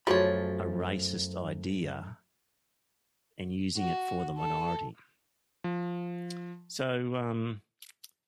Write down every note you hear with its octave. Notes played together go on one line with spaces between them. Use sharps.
F#2 F3 A3 F4 F#4 G#4 C#5 B5
F#4
A4
F3